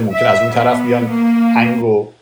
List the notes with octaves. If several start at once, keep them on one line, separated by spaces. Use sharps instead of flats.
E5
B3
A#3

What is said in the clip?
ممکن از اون طرف بیان انگ و